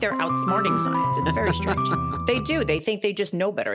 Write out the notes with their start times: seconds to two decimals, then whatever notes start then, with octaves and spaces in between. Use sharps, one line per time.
0.12 C4 C6
0.29 C3 D6
0.48 G3 E6
0.66 E3 D6
0.85 C4
0.94 B5
1.04 C3
1.22 E2
1.40 E2
1.59 G3
1.77 C3 D6
1.96 E2
2.14 E2
2.32 D2
2.51 D2